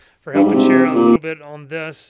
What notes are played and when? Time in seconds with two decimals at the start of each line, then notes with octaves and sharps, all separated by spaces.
0.34 G2
0.44 G#2
0.54 C3
0.95 A#2